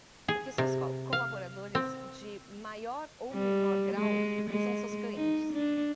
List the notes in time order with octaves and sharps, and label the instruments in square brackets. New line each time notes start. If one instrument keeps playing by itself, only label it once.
[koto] G#4
C3
F5
C4
[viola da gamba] G3
G#3
G#3
D#4
D4